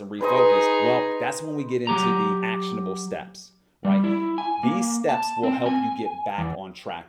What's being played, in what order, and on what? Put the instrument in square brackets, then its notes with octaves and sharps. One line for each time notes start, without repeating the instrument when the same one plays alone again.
[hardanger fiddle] D#4 G#4 [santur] B4 C5 D#5
[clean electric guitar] F#3 G4 A#5
[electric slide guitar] G3
E4
G#5
A#3
A5
C4
G#5
E2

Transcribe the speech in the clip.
and refocus, well, that's when we get into the actionable steps, right? These steps will help you get back on track.